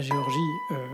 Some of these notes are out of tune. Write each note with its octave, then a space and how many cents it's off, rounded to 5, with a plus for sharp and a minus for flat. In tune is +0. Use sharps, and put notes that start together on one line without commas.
B5 +10